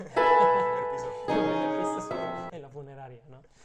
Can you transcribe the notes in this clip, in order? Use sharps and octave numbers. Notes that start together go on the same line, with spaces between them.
A4 B4 E5 G#5
C#4 D#4 G#4
F2 E5